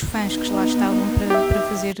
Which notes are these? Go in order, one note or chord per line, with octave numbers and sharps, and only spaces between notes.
B3 D#4
G4 E5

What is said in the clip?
fãs que lá estavam para, para fazer